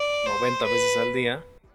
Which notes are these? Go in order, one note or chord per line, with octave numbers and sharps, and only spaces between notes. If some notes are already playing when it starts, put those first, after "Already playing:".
Already playing: D5
C5
B4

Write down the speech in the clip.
90 veces al día,